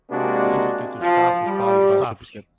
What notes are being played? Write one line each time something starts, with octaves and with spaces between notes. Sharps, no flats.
C3 G#3 A#3 D4 F#4
F3
G3